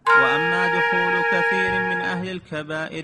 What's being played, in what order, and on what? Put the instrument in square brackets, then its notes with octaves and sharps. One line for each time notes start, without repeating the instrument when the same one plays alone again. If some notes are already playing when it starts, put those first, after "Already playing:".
[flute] A#4 [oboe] G#5 [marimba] C6 F6